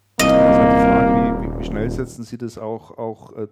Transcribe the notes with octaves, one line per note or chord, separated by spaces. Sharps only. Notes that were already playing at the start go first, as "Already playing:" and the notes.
D#1 C2 A#3 D#5